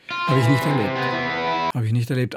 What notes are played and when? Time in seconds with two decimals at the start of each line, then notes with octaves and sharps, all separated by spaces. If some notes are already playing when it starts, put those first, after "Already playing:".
0.11 F4
0.28 E3
0.45 E3
0.61 C3
0.79 C3
0.95 B3
1.13 E3
1.30 B3
1.47 E4